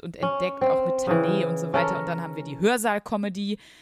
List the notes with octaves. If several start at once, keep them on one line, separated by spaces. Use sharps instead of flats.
C#4
C4
C#3 E3
C#4 A4 A#4